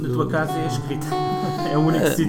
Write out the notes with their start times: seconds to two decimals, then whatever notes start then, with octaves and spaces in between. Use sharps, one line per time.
0.17 C3
0.40 C#3
0.48 F#4
0.65 D3
0.88 D#3
1.11 D3 F#4
1.58 D#3 F4